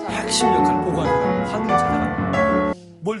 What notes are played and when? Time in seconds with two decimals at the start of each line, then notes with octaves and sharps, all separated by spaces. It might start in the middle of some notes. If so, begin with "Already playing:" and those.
Already playing: E4 G#4
0.08 B1
0.24 B2 A3
0.41 E2 F#4 A4
0.57 D3 F#3 A3
0.73 E1
0.89 E2 C#3 G#3
1.05 C#2 G#4 B4
1.20 B2 F#3
1.37 C#2
1.53 B2 A3
1.69 E1 D5 F#5
1.85 D2 D3
2.01 F#1
2.18 F#2 C#3
2.33 D2 C#5 E5
2.49 D3 F#3 A3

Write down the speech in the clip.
사람. 핵심 역할, 보고한 사람. 황희를 찾아가는 거예요. 뭘